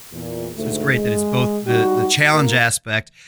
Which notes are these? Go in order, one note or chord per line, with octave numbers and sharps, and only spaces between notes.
E2 A#2
D2 G#2 A3
G#3
G3 D#4 F#4
A2 A#3 A#4